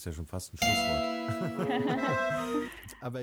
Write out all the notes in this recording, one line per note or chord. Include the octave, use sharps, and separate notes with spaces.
A#3 E4 B4 E5 F5
C#3
B3 C5 E5
A#4 D#6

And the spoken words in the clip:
ist ja schon fast ein Schlusswort. Aber